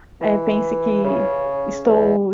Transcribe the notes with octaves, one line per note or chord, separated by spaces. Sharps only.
E3
C#3
E2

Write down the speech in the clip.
é, pense que estou